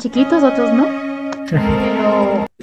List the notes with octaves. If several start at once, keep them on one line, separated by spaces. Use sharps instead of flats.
C#4 D#5
G#3 A3 C4 A4 A#4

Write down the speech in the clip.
chiquitos, otros no. Pero